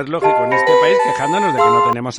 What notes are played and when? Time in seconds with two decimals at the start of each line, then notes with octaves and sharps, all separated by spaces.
0.22 G4 D#5 F5 A5
0.52 C4 B5 A#6 C#7
0.67 B4
0.99 A5
1.58 G#4 F5 C6 E6